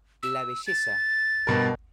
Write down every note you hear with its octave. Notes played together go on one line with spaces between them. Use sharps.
E6
A6
G2 B2 A#4